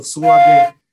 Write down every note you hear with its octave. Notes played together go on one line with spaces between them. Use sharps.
F5